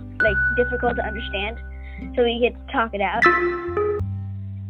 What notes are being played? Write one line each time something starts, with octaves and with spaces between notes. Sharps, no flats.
F#6
F4 E6 A6 B6
G#4